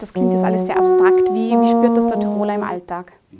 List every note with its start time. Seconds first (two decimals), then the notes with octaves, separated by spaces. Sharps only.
0.16 F#3
0.75 F#4
1.51 A#3
2.16 G#3